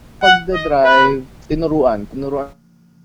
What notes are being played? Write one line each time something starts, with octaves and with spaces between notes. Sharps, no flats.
F#5
D#5
B4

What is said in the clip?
pagda-drive, tinuruan, tinuruan